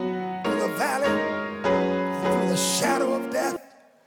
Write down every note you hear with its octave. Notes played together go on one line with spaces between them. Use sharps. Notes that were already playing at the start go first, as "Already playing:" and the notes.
Already playing: F#3 B3 F#4
G#3 D#4 A#4 C#5
G#3 D#4 A#4 C#5
F#3 C#4 G#4 B4
F#3 C#4 G#4 B4
A#3 C#4 F4
F4